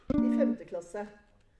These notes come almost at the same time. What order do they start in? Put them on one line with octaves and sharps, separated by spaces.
C4 D4 A#3